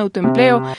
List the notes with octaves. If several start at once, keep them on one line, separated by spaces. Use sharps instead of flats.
C3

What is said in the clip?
autoempleo,